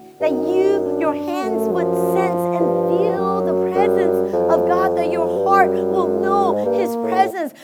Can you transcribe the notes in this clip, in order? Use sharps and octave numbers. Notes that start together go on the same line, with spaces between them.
G2
F#2 D#4
D4
F#2 A3
F3
G2
F#2 F#3
F#2 G3
F2 F#3
F#3
G2
F#2 G3
G#3
G#2
G2 A#3
A2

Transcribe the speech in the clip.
that you, your hands would sense and feel the presence of God, that your heart will know His presence,